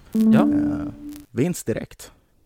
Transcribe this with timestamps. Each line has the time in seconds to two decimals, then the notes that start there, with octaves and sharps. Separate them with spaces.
0.15 A3
0.27 A3
0.39 D4